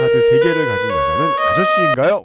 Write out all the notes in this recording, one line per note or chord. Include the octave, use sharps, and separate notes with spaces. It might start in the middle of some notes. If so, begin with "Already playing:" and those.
Already playing: A#4
B4
C#5
D#5